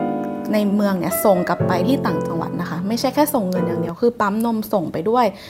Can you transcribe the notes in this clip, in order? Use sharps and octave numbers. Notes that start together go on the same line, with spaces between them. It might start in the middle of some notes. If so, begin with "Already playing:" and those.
Already playing: D#3 G#3 B3 D4 F4 F5 F#5
E5
D#5
F2 C3 F3 A3 C4 C#5
B4
A2 F3 A#3 B4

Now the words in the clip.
ในเมืองเนี่ยส่งกลับไปที่ต่างจังหวัดนะคะ ไม่ใช่แค่ส่งเงินอย่างเดียวคือปั๊มนมส่งไปด้วย